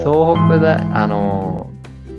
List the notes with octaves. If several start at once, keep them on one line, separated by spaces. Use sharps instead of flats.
G#2 E3 C6